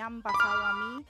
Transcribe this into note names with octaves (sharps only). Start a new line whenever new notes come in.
B5
D6
F6